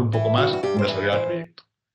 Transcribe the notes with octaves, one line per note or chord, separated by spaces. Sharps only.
E3 E4
G2 F#4
F#4
G2 G4
C5
E3 B4
E3 C5